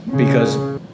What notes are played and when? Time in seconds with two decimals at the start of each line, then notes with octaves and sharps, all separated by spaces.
0.10 C#3